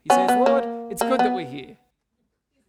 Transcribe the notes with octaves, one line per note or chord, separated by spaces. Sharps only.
B3 C#4
B3
A#3
A#3
B3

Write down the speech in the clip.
He says, Lord, it's good that we're here.